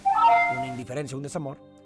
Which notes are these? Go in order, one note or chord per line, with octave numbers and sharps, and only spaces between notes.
G5
A5
E6
A#5
F5